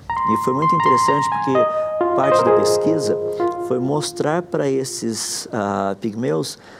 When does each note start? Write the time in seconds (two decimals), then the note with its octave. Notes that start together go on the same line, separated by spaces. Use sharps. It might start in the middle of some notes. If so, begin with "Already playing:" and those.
0.10 A#5
0.17 C6
0.62 C6
0.80 A#5
0.86 C6
1.08 A#5
1.32 G#5
1.55 D#5
2.01 F4
2.24 D#5
2.32 C5
2.39 A#4
2.47 G#4
3.40 F4